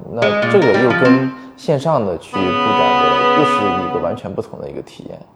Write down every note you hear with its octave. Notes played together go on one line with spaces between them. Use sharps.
G#3
A#2
A#4
G3
F3
C4
C#3 B3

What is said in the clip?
那这个又跟线上的去布展的又是一个完全不同的一个体验。